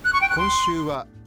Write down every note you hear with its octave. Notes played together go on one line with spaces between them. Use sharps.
F#6
C#6
G5
F#6
C6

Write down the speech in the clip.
今週は